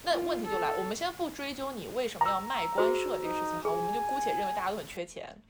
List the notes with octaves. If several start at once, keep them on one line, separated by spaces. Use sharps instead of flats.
F4
A4
A#5 E6
F#4 G#4 C5
D#4
G#4 G#5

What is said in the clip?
那问题就来，我们先不追究你为什么要卖官摄这个事情，好，我们就姑且认为大家都很缺钱。